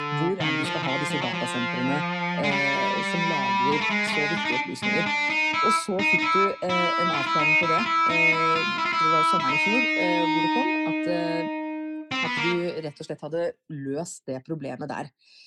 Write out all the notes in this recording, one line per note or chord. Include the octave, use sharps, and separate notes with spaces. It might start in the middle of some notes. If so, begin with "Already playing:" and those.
Already playing: D3
D#3
F3
E3
F3
F3
F#3
F3
G#3
G3
A#3
A3
G#3
A3
G#3
D4
D#4
D4
G#3
D4
D#4
E4
D#4
D#4
E4
E4
F4
E4
D#4
E4
F4
E4
D#4
E4
F4
E4
F4
E4
E4
D#4
C4
B3
A#3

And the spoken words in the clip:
Hvor er det du skal ha disse datasentrene eh, som lagrer så viktige opplysninger? Og så fikk du eh, en avklaring på det, eh, tror det var sommeren i fjor, hvor det kom at at du rett og slett hadde løst det problemet der.